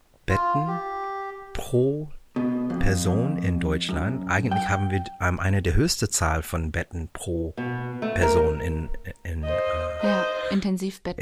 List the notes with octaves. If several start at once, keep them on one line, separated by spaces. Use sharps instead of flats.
F4
G4
B2
F2
F2
F#2
G5
B2
A3
A#4
C5 D#5
C5 D#5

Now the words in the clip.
Betten pro Person in Deutschland. Eigentlich haben wir ähm, eine der höchste Zahl von Betten pro Person in, in äh, ja, Intensivbetten.